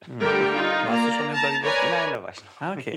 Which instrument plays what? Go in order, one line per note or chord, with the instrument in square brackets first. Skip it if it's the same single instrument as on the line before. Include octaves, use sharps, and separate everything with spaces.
[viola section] D3 G3 A3 G4 A#4 G5
D#4 F4
A#3 D5 A#5
A5 A#5
A#4 B4 C#5 D5 G#5 A#5